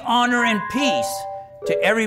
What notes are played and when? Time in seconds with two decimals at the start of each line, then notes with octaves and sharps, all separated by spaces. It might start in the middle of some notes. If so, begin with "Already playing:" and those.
0.37 B5 C6 F#6 G#6 A#6 C7
0.79 D5 G5
1.62 G#4 B4 D5